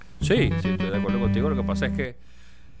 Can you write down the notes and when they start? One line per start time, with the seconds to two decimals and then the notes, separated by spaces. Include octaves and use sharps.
0.21 E2 D3
0.36 C#3
0.44 F#2
0.51 E3
0.65 F#3
0.80 F#3
0.94 G3
1.08 F#2 G3
1.24 G2
1.37 E2